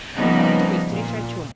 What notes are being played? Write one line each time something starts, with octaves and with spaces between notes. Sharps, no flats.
C#3 F3 G3 A#3 B3 D#4
A#2